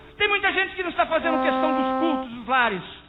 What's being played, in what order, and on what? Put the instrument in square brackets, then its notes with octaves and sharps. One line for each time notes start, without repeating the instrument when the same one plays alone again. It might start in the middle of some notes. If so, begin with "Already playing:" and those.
[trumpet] C4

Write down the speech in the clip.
Tem muita gente que não está fazendo questão dos cultos, dos lares.